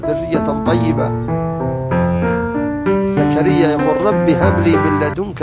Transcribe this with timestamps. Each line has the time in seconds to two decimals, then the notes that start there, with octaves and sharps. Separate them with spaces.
0.03 E4
0.34 A3
0.66 A#2
0.98 A4
1.28 E3
1.60 C3
1.91 F2
2.22 A#3
2.54 D4
2.86 G3
3.17 D3
3.48 D3
3.79 C4
4.11 F3
4.42 G2
4.73 G4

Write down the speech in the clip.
ذرية طيبة. زكريا يقول رب هب لي من لدنك